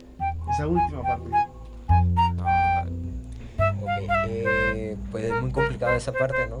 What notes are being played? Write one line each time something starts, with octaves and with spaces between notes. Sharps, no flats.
E2 G5
G#5
G#5
G5
G#5
F2 G#5
A#5
G5
G2 E5
F5
F5
E5
C5
A#4
A#4
C5
C5
C5